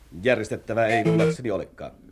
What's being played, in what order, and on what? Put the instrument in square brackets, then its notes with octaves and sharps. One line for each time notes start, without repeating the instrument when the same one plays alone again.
[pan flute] F5
[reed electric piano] E3 [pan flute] A4
[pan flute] A#4